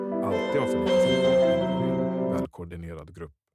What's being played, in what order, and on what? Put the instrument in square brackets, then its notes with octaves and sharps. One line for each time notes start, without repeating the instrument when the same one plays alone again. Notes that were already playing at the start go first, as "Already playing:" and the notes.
Already playing: [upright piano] G3 B3
E4
[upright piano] A4 [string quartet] C5
[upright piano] B3
G3
[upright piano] F#3 [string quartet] C5
[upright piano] C3
C4
E4
F#3
C3
C4
G3